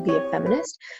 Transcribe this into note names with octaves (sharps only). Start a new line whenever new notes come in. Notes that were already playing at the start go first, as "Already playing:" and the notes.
Already playing: C4 E4 G4
C#5
B4